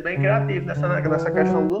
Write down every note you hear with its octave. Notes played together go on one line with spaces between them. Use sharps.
C#3
D3
E3
F#3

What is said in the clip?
bem criativo nessa, nessa questão do